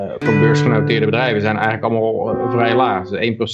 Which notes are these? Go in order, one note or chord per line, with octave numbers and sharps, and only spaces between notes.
D3 B4
C4 F#4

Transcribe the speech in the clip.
van beursgenoteerde bedrijven zijn eigenlijk allemaal vrij laag. Dus